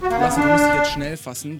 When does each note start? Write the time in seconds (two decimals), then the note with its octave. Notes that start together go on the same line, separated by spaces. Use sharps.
0.01 F#4
0.10 A#3
0.18 B3
0.27 C#3
0.36 D4